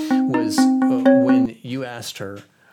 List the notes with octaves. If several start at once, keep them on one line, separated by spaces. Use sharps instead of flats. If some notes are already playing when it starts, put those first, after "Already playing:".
Already playing: D#4
C4
D#4
C4
C4
C4 C#5
C4